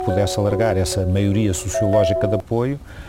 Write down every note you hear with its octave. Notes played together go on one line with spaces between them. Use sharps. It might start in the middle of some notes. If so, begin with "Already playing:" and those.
Already playing: F#4 F#5
C#5
F#4
C#5
F#4
C#5 E5
E5
F#4